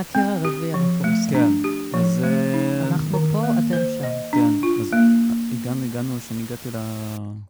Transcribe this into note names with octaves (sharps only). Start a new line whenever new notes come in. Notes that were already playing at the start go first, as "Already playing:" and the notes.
C4
G4
F3
A3
D4
G4
F3
A3
D#4
D#3
D#3
A#3
C5
D#5
D4
F4
A#3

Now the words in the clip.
הקיר הרביעי המפורסם. כן, אז... אה, אנחנו פה, אתם שם. כן, אז הגענו, הגענו, כשאני הגעתי.